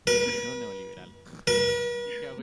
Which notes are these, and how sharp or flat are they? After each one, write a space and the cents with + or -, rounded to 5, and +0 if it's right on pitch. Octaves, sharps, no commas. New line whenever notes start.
B4 -40
B4 -45